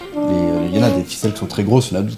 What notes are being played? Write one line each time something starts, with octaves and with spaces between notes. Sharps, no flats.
D4
C#4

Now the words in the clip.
Il y en a des ficelles qui sont très grosses, il y en a d'autres